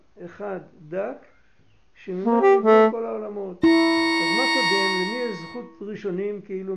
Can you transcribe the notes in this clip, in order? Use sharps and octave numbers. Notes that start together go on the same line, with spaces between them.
A#3
G4
A3
E4 A#5 C#6